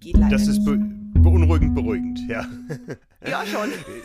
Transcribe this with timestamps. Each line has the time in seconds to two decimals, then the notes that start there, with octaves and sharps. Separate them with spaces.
0.14 G#3
1.16 E2
1.61 B3